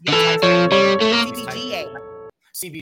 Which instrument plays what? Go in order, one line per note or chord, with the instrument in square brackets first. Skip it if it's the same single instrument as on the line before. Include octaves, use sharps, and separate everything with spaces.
[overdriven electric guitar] D3
[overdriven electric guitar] E3 [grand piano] A4
[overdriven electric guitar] F3 [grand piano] C#5
[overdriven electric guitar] G3 [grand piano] C#5
[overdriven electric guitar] A3
A#3